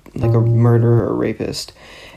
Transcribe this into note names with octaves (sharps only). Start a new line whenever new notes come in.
A#2